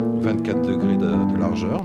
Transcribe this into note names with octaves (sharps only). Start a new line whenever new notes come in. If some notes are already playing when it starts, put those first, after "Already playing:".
Already playing: A#2 A3
E3
B3
G3
G2
A2